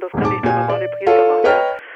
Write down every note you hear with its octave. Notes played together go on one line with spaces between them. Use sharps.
D#1 G#2
A5 D6
A#2 G4 G#5
D5
F4 A4 C#5
B4 C#5 D#5 G5 A#5 F6